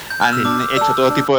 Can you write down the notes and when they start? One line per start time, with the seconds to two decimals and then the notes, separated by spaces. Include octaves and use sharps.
0.10 G6
0.21 F6
0.33 E6
0.45 D4 D6
0.77 A4 D5 E6
1.10 D4